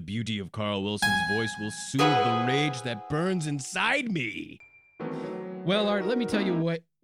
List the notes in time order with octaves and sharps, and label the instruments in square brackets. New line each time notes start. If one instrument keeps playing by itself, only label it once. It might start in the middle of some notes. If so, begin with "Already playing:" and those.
[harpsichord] G#5
[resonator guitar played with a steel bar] E4 G#4 B4 C5 F#5
[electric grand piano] D7
D#3 E3 F#3 A3 B3 C4
F#3
F#4 G#4 B4 C5 D5 D#5
D#4 F#4 A#4
G#3 A#3 C4 D#4 E4 G4